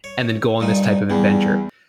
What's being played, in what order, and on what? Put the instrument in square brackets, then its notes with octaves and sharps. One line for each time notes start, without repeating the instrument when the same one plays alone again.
[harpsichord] C#5
G2 A#2 D#4
[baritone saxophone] E2 [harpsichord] G3